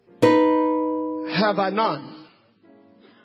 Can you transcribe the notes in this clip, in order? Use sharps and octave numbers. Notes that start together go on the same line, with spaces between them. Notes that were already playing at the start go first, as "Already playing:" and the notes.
D#4 B4